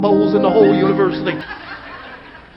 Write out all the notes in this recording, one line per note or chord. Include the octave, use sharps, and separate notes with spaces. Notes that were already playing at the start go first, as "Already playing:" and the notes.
Already playing: D#3 G3 C4
D#4
C4
F5
D#3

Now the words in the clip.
bowls in the whole university.